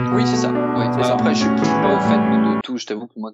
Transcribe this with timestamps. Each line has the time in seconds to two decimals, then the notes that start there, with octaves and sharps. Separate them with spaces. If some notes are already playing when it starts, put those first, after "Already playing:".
Already playing: B2
0.11 F#4
0.33 A3
0.55 D4
0.76 B2
0.98 F#4
1.19 A2
1.41 C#4
1.62 E3
1.83 G3
2.05 A2
2.26 C#4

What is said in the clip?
Oui c'est ça. Oui. Bah, après je suis je suis pas au fait de, tout je t'avoue que moi